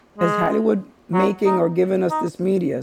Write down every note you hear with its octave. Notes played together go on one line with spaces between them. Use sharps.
G#3
F#3
D#4
D#4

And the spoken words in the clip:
Is Hollywood making or giving us this media?